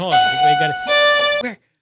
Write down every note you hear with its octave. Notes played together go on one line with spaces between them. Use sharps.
F#5
D5